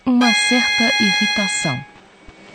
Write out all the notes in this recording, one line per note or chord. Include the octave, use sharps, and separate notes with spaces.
G#5 C7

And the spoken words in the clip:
uma certa irritação.